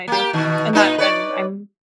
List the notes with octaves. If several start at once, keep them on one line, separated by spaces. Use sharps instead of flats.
A#3 G4
B2 D#3
A#2 D#4 B4
B4 C#5 D5